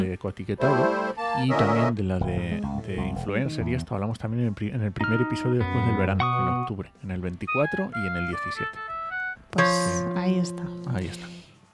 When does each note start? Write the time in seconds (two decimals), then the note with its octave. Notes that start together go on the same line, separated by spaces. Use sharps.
0.60 G3 A3 E4 C5
1.18 A#3 A5
1.50 A#2 D3 C#4 A#4 D#5 E5
2.20 D1
2.37 G#2
2.51 G#3
2.63 C#2
2.78 A2
2.97 C2
3.16 E1
3.29 G3
3.45 D#3
3.60 E2
5.01 D#4 F6
5.61 F#2 B3
6.20 B2 F#5 C#6 D#6
7.48 D#6
7.63 G#5
7.93 F5
8.33 D5
8.56 A4
8.75 A4
8.88 E5
9.11 F#5
9.58 F3 C#5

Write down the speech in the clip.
de ecoetiquetado, y también de la de, de influencer y esto hablamos también en el, en el primer episodio después del verano, en octubre, en el 24 y en el 17. Pues Que- ahí está. Ahí está.